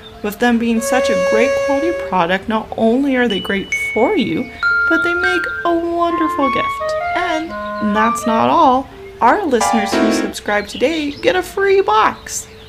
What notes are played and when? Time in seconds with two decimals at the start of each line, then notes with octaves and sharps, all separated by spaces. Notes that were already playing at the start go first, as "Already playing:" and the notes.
0.82 C#5
3.30 F#7
3.72 C#7
4.63 F6
5.24 G6
6.09 F4
6.42 C#6
6.80 D#5
7.00 F5
7.45 G#3
7.95 D6
8.22 D#5
9.61 D5 F5 G5 G#5 B5 D6
9.92 A3 C4 D#4 E4 F#4 A#4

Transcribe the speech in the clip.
With them being such a great quality product, not only are they great for you, but they make a wonderful gift. And that's not all. Our listeners who subscribe today get a free box.